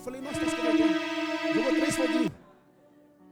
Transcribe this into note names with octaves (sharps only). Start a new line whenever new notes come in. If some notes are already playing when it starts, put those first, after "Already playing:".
D#4 E4 E5